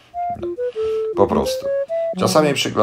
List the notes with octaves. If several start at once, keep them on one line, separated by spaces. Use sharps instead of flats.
F5
F4
B4
A4
F4
A3
C5
C#5
E5
F#3
F3